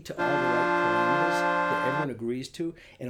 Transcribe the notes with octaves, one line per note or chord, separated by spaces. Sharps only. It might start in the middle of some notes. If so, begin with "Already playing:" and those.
F3 D4 F4 C5